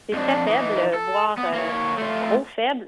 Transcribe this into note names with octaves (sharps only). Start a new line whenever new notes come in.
F2 D4
E3 D#4
A4
B3
A#3 C#5
A3 F4